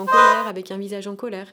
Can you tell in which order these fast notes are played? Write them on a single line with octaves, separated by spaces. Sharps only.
C5 D#5 B4